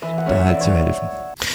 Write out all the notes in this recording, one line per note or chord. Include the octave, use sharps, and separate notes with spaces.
E3 E5
F#5
A3 C#4
E5
E3 D5
C#5